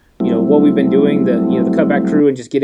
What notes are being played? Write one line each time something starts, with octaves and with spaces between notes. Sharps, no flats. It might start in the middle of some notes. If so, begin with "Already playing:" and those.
F#3 G3 A3 C4 E4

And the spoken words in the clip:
You know what we've been doing, the you know the cutback crew, and just get